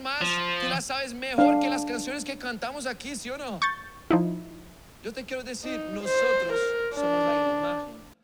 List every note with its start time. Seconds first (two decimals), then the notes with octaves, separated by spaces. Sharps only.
0.22 F3
1.38 D4 F5
3.62 C#6 G6 A6
4.11 F3 D#4 E4
5.64 D#4
6.04 C5
6.53 A#4
6.96 D4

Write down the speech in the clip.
más tú las sabes mejor que las canciones que cantamos aquí, ¿sí o no? Yo te quiero decir, nosotros somos la imagen